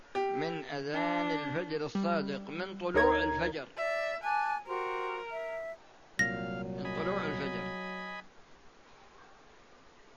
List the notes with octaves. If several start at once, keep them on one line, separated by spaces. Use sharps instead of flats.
G4
D4
G3
D2 D#4 A#4 C#5 A#5 G#6
D5 E5
G#5 A5 D6 F#6
F#4 G4 A#4 C5
E5
C2 A#2 F#3 F5 A#6
D#5 G#5 B5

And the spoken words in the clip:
من أذان الفجر الصادق من طلوع الفجر؟ من طلوع الفجر.